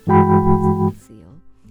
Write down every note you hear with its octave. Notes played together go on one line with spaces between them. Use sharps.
G2 E3 G#3 F#4 G5 B5